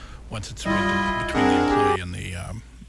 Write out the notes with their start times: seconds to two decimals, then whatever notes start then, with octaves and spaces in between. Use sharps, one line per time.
0.66 G3 E4 F4 D#5
1.35 C4 D4 G#4 A#4 F#5
1.70 G4 G#4